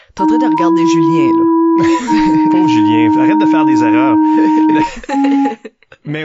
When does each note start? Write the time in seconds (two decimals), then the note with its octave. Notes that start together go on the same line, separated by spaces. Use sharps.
0.20 D#4
0.57 E4
2.09 D#4
5.11 C#4